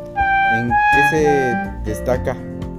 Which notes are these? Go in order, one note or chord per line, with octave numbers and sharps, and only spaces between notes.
G5
G#5
G5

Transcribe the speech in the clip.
¿En qué se destaca?